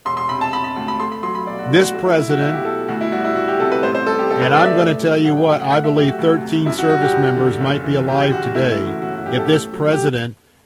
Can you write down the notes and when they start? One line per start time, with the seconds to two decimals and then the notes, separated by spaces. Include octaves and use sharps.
0.05 E1 C6
0.17 C6
0.29 C3 B5
0.41 A5
0.53 E1 B5
0.64 B5
0.76 D2
0.88 B5
1.00 A3 C6
1.12 B5
1.23 F#3 C6
1.35 B5
1.47 B1 D5
1.59 F#4
1.71 A2 F#4
1.83 F#4
1.94 A3 F#4
2.06 E4
2.17 F#3 E4
2.29 F#4
2.41 B1 E4
2.53 G4
2.65 B2 A4
2.88 D2 F#4
3.01 E4
3.12 G3 F#4
3.24 E4
3.35 D2 F#4
3.48 G4
3.59 C3 A4
3.72 B4
3.83 A1 C5
3.95 C5
4.07 G3 A4
4.19 G4
4.30 A1 A4
4.42 B4
4.54 A2 D5
4.66 E5
4.78 A3
5.01 F#3
5.25 A1 F#5
5.37 G5
5.48 A2
5.60 F#5
5.72 A3 F#5
5.84 E5
5.95 F#3 G4
6.07 F#4
6.19 D2
6.43 C3
6.66 F#2 E4
6.78 F#4
6.89 G3 F#4
7.01 G4
7.13 F#2
7.37 D3
7.61 F#1
7.84 E3
8.08 F#1 G4
8.32 F#2 F#4
8.43 F#4
8.55 A3 E4
8.71 E4
8.79 E3
8.86 F#4
9.02 G1 F#4
9.14 F#4
9.26 F#2 G4
9.37 A4
9.45 G4
9.49 A3 A4
9.73 F#3
9.92 G4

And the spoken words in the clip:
This president, and I'm going to tell you what, I believe 13 service members might be alive today if this president